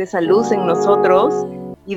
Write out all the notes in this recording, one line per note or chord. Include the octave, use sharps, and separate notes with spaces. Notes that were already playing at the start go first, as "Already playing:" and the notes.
D3 G3 A#3 F#4 G#4
C#3 F#3 B3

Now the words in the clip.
esa luz en nosotros y